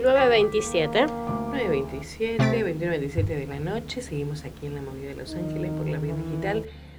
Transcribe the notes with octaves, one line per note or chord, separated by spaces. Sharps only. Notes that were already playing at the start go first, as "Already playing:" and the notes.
G5 D6 B6
A#3
D2 D6
C3 A3 C4 A6 B6 D7
D#3 D#4
E3